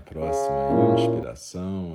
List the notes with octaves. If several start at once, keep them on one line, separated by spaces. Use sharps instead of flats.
C#3
A#2 A#3 C#4 E4